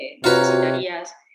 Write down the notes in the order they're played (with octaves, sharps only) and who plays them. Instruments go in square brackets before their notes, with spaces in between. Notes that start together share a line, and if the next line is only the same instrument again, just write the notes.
[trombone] C3 [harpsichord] F4 B4 [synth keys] F#4 A#5 [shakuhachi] C#5